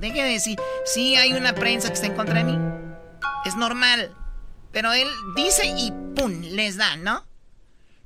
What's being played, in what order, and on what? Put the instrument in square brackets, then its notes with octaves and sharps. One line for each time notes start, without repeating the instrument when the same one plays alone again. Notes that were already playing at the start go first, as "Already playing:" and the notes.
[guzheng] E5
C5
F5
F3
G3
F3
A#4
E3
[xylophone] G#5 C#6 F6 F#6
[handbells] D6 E6
A#4 D5 F#5
[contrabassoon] F#2 [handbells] B4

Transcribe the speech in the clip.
Deje de decir, sí hay una prensa que está en contra de mí. Es normal. Pero él dice y ¡pum! les da, ¿no?